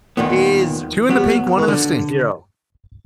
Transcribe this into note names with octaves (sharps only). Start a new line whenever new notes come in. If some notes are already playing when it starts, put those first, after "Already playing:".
D#2 A#2 D#3 B3
F#3 B3
D3